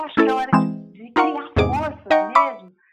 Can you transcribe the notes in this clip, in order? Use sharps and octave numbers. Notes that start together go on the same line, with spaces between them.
A3 C#4 E4 A4
E3 G#3 C4 E7
D#4 F4 A#4 F#5 C#6
E2 G#2 C3 G#4 D6
D#4 D#5 F#5 G5 A#5 C#6
E5 B5 C#6 D6